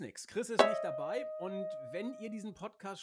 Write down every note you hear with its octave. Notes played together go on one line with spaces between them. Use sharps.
C#5 D#5 E5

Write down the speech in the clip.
nichts. Chris ist nicht dabei. Und wenn ihr diesen Podcast